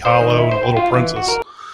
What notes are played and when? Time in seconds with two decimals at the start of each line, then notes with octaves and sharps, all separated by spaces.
0.05 C5
0.21 D#3
0.38 E4
0.51 C5
0.63 G5
0.77 F4
0.94 E3
1.16 F#4
1.28 A#4